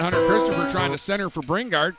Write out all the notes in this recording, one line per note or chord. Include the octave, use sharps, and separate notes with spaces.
E3 C4 C5
C#4 G4
C#3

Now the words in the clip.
Hunter Christopher trying to center for Bringard.